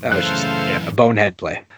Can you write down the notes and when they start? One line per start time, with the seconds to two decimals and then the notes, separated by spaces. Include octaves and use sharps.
0.12 F#2 C#3 E3 A3 A4 C5 F5 F#6